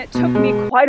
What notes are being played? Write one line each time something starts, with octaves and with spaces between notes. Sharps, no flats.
B2
G#3